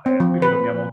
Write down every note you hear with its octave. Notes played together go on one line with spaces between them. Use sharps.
C4
F3
B4